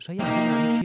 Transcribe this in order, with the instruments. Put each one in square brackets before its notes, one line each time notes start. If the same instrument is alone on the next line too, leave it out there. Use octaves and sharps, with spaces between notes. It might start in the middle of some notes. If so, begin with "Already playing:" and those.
[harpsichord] C3 G4 [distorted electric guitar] A#3 [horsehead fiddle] D#4